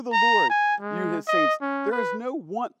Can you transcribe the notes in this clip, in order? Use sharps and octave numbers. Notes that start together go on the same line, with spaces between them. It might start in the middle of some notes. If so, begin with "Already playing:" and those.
A#5
G#5
G#3
D#5
C#4
B4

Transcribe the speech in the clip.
the Lord, you his saints. There is no want